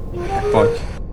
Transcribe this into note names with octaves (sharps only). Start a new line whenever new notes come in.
F4
G4
G#4
A#4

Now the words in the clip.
Tak pojď.